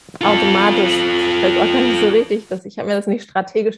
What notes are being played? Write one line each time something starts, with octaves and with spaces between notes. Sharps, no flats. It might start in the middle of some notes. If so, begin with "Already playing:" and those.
F4 A4